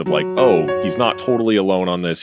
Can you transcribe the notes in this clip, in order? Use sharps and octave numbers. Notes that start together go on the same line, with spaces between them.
F#3
F#4
C#5